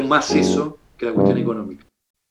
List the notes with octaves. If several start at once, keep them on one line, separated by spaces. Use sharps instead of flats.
F#2 F#3 A#3 D4 F4 G#4
G2 C3 F3 G#3 C4 D#4